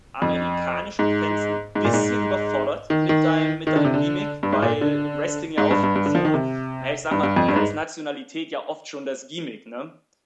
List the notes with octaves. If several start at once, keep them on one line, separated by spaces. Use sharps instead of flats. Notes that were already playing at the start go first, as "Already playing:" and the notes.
F2
G#2
G#2
A#2
G#2
D#3
D#3
D#3
D3
C3
D3
G2
G#2
A#2
D3
G#2
G2
G2
G2
D3
F3
D#3
C3
G2
G2
F2
G2
G#2